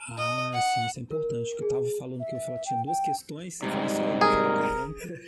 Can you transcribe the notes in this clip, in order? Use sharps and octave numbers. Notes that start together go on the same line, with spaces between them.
D#5
F#5
A#4
G#4
E5
G5
G5
G#2 C3 G3 D#4
G#4 A#4